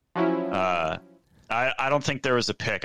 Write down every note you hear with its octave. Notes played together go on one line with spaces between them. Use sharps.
F3 F#3 C#4 E4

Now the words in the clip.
Uh, I I don't think there was a pick.